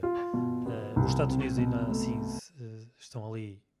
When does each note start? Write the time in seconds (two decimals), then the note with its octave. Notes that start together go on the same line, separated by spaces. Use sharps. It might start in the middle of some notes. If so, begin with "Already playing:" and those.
0.03 F4
0.34 B2
0.66 B3
0.96 C2
1.28 C4
1.58 B2
1.89 A3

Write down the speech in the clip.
Uh, os Estados Unidos ainda assim uh, estão ali